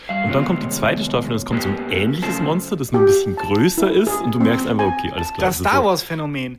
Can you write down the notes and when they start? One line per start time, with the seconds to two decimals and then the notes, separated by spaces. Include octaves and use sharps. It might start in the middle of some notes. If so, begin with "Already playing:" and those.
0.09 G3 F5
0.26 C3 D#3 G#3 B3 F4 C#5
1.52 A#2 G#3 A#3 B3 E4 G4
2.23 F#2 C#3 A3 F4 C5 A5
2.94 G4
3.37 A5
3.78 E4
4.07 G#4
4.40 C4
4.79 G#5
5.18 A5